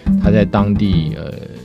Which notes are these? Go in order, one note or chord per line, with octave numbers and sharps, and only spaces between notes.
G3
F3
D#3
G#3
D#3
D#3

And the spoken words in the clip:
他在当地呃